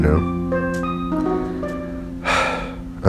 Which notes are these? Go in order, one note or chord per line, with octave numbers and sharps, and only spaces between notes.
D6
C5
D#6
D#4
F#4
D5